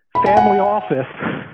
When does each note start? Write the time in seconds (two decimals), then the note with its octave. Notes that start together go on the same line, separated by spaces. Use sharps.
0.15 B5
0.26 G#5
0.37 F#5